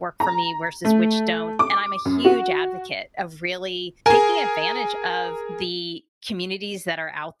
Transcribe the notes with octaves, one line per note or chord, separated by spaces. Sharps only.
A#5
A3
D6
F#2
F#4
G#4 A#4 G#5